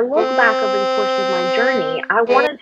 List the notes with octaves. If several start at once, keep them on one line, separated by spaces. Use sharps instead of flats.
A3 C4
G#3 B3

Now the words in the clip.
look back over the course of my journey, I wanted